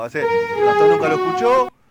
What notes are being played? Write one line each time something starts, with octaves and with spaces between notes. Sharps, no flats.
A#4
G#4
F#4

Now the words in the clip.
Hace, Gastón nunca lo escuchó,